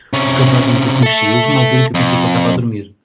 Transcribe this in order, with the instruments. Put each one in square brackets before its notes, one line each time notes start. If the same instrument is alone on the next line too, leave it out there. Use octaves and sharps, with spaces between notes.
[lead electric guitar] C3 C#4
A4 E5
F2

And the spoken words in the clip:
o Cavaco nunca se mexia. Houve uma altura que eu pensei que ele estava a dormir.